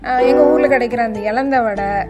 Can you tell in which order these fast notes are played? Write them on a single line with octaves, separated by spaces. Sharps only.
B4 F#4 C4